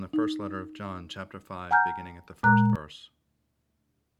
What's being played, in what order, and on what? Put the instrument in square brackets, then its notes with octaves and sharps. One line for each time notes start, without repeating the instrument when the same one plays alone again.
[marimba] D#4
F#5 G#5 A#5 F6 G6
A#2 G#3 A#5 F#6